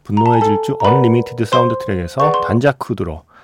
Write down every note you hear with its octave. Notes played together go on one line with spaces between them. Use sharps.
A#5
A5
G#5
A4 A5
A#5
A#4 B4 D5 F#5 B5
C5 C6
G#4 B4 D5 F#5 C#6
C6